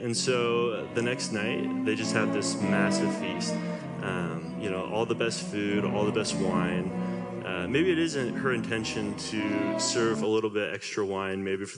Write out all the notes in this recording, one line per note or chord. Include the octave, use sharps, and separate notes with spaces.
C#3 F#3 A3
F#2 C#3 F#3 B3 D#4
A#2 G3 C4
A#2 F3 A3 C#4
D3 G3 B3 E4
A2 F3 A#3 D#4
E2 C#3 F3 A#3
F2 C#3 F#3 B3 E4
E2 B2 F#3
E2 B2 G3 A#3
D2 D3 F3 G#3
A#2 F#3 B3
F2 D3 F3
D2 C#3 F3 G#3 C4
E2 C3 D#3 F#3
B2 G#3 C#4 E4
D2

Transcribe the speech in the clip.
And so the next night, they just have this massive feast. Um, you know, all the best food, all the best wine. Uh, maybe it isn't her intention to serve a little bit extra wine, maybe for